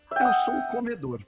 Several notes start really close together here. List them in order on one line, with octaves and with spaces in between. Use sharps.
E5 G5 F#5 D#6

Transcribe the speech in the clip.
Eu sou um comedor.